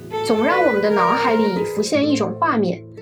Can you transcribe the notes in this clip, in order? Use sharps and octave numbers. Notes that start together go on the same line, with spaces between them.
A4
B4
A#4